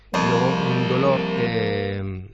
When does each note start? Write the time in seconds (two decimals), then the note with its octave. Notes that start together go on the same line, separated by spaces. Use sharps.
0.14 F2 G3 A#3 C4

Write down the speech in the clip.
y luego un dolor eh,